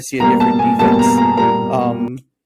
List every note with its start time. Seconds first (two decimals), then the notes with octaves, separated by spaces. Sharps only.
0.20 B2 G3 A#3 A#5
0.40 A5
0.59 G#5
0.79 B2 G3 A#3 A5
0.99 A#5
1.18 A#5
1.37 A#2 G3 A#3 A#5